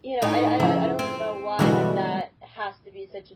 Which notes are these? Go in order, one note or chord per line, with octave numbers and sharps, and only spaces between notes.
A2 D#4
C#3 F3 E4
C4
B2 D3 E3 G3 G#3 F#4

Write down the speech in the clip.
You know, I, I, I don't know why that that has to be such a